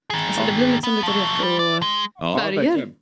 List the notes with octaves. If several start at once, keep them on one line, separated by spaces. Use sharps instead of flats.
D#3 G#4
B3
F3 F#3
G3
D5
G#3